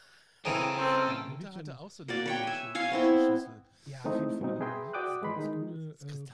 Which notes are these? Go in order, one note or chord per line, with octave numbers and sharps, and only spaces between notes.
C#3 E3 C4 A4 G5 A#5
C4 C#4 A4
A#3 F#4 D5
B4 C#5 G5
E5 G#5
C#5 F5 G#5
B3 C4 E4
E3 G#3 A3 C4 D#4 E4
G2 B2 C4 D#4
G#4 B4 E5 G5 A#5 C6
F#4 D5 G5 D6 D#6 F#6
G#2 G#3 B4 B5 C6
D#3 G#3 D#4